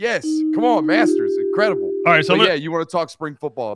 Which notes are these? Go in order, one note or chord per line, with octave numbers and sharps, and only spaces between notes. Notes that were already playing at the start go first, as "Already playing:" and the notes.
D#4
D#4
F4
G4